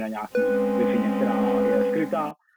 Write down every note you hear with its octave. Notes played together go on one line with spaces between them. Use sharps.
G#3 C4 C#4 B4